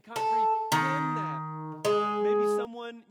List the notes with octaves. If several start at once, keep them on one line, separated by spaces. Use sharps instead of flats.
A4
D#3
G#3